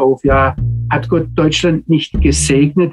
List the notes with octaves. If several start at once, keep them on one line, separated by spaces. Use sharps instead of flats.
F2 D3
A#1
D2 D#3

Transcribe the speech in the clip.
auf, ja, hat Gott Deutschland nicht gesegnet,